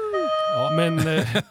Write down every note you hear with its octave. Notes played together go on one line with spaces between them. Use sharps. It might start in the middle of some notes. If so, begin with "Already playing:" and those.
D#5